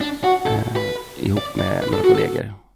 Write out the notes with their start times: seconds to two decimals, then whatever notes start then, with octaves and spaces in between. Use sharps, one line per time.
0.01 D4
0.24 F#4
0.46 A4
0.76 B4
1.37 D5
1.59 D5
1.82 B4
1.93 A4
2.04 F#4
2.15 A4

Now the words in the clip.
Eh, ihop med några kollegor.